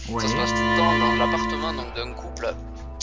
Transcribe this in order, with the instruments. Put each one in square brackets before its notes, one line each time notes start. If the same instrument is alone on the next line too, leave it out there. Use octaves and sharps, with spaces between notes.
[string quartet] A2 F4 D5 B5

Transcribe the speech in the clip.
Ouais. Ça se passe tout le temps dans l'appartement donc d'un couple.